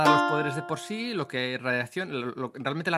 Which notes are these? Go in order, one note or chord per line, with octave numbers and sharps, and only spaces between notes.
D4 F4